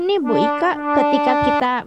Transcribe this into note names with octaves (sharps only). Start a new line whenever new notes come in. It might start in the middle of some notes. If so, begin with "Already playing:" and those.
D4
D4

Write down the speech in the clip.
nih Bu Ika, ketika kita